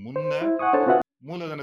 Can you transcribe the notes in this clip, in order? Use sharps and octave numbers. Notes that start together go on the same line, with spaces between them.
C5
E4
F#5 G#5 C#6 D#6
D4 A4 C5 C#5 A5
C4 F4 F#4 B4 E5 F#5